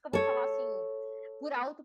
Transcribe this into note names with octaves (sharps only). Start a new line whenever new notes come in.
A4 C#5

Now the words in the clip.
que eu vou falar assim, por alto,